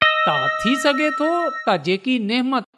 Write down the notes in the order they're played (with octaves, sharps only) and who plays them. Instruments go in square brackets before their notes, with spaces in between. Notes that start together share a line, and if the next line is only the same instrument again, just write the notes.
[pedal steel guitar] D#5 [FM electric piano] E6 A#6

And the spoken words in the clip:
त थी सघे थो त जेकी नेमत